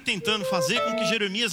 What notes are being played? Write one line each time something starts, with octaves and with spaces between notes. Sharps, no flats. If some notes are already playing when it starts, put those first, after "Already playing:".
A#4
C5
A4 D5 E5
A#3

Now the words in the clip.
tentando fazer com que Jeremias